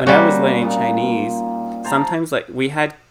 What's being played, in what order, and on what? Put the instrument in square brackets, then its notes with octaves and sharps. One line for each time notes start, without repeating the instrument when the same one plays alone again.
[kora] G3 C#4 F#4 [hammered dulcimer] A#3 C4
[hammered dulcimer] A#2 D#4
C5 A5 A#5